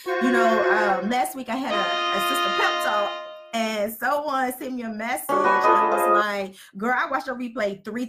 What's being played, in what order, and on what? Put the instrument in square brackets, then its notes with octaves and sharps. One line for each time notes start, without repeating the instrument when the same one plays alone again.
[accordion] F4 F#4 C5 C#6
[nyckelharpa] F4 D#5
[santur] C#4 D4 F#4
F#4 B4 F#5 G#5
F4 A4 B4 D#5
G#4 C5 F5